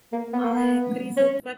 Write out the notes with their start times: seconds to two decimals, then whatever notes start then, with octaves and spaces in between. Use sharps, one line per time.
0.12 A#3
0.33 B3
0.44 A#3
0.54 B3
1.17 C#4